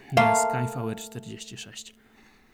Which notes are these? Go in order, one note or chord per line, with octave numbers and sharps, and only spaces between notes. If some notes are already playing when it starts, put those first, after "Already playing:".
A3 A#3 F5 C6